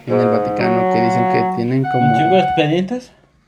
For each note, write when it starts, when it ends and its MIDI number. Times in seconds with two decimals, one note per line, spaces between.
0.10 0.58 44
0.60 1.64 54
1.83 2.69 78